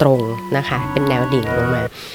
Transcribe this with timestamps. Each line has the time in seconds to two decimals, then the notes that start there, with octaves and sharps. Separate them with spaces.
0.13 F#3 F4 B5
0.67 F1 C#2 C4 D4 D#4 C#5
1.43 A1 E2 F#4 A#4 B4 D#5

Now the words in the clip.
งๆนะคะ เป็นแนวดิ่งลงมา